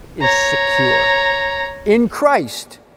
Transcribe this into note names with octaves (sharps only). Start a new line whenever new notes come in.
C#5 A#5